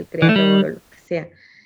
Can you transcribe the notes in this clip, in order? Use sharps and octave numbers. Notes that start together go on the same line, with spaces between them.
E3
A3
G3